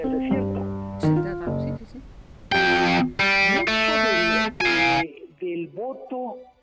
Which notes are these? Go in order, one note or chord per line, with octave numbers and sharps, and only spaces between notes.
C4
G2
D#3
F4
F#1
F2 G5
G3
A3
F5 G#5